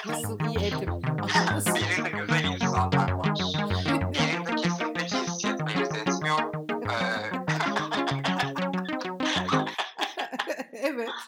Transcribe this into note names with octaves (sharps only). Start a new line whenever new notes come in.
D#3 A#3
G#2
D#3 A#3
F2
C3 D#3
F2
C3 D#3
G#2
F3 G#3 D#4 F#4
G#2
F3 G#3 D#4 F#4
G#2
D#3 A#3
G#2
D#3 A#3
F#2
C#3 F#3 A#3
F#2
C#3 F#3 A#3
F#2
D#3 G#3
F#2
D#3 G#3
F#2
D#3 A#3 C#4
F#2
D#3 A#3 C#4
F3
A#3 D#4
F3
A#3 D#4
F3
G#3 C4 F4
F3
G#3 C4 F4
D#3
F#3 C#4 F4 G#4
D#3
F#3 C#4 F4 G#4
D#3
A#3 D#4 G#4
D#3
A#3 D#4 G#4
G#2
F#3 C4
G#2
F#3 C4
D#3
G#3 C#4 F4
D#3
G#3 C#4 F4
C#3
F#3 C#4
C#3
F#3 C#4
F#3
C4 D#4
F#3
C4 D#4
F#2
D#3 G#3 C4 F#4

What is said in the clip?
Nasıl iyi ev temiz. Nasıl? birinde güzel insanlar var. Birinde kesinlikle cinsiyet ayırt etmiyorum. Ee, evet.